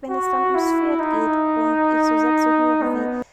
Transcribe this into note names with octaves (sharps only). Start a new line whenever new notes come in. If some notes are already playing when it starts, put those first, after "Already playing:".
F#4
E4
D#4
B3